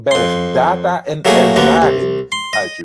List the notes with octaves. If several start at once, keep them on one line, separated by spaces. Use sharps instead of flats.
F2 C6
F#3 A3 A#3 E4 G#4
A1 D2 D3 A#3 B3
C2
C6
D#5